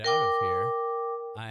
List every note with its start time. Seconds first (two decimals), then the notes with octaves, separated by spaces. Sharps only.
0.04 A#4 G5 D6